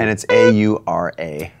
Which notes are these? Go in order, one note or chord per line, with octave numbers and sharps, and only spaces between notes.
B4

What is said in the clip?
And it's A U R A.